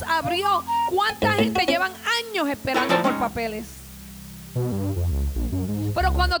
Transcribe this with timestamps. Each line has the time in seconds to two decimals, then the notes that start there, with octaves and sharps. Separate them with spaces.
0.23 F5
0.42 D6
0.67 A#5
1.10 G#5
1.22 G#2
1.39 A2
1.56 F#4
1.68 C#4
2.74 E4 A#4 C#5
2.89 F3 E4 C5 D5 A5 A#5
3.04 G#3 C#4 D#4
4.55 B2
4.72 G2
4.96 F2
5.12 C#2
5.35 A#1
5.52 F#2
5.68 G#2
6.00 C#2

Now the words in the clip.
abrió. ¿Cuánta gente llevan años esperando por papeles? Pero cuando